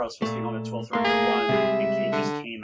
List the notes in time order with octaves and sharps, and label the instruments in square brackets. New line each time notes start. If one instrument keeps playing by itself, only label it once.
[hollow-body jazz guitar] A#2 A3
[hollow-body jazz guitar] A3 C6 [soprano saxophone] A#3
[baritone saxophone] G#4
[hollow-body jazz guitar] C3 G3 G#3 [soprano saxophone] E5
[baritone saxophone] D3